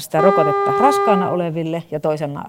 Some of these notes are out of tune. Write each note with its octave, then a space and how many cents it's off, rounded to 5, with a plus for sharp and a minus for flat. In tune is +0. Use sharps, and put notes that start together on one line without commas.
G4 +35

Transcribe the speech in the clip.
sitä rokotetta raskaana oleville ja toisena,